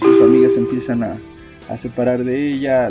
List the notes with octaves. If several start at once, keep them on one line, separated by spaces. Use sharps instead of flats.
E4 G4